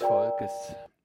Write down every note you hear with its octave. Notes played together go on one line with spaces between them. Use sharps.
A#4 D5 G5 A#5